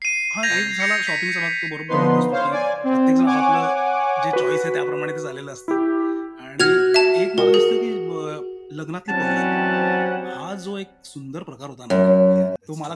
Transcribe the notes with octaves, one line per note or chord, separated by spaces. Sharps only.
C7 D#7
G6 G#6 A#6 F7
A#6 C#7
B6
D3 F3 B3 D#4 B4 C6
C5 C#5 F5
D5 G#5
C4
C#5 F#5 G#5 D6
F#4 B4
E4 G4
F#4 F6 G#6 F7
E5 A5
F#4 A#4
G#4
E3 F#3 G3 C4 C#4 F#5 A5
F#2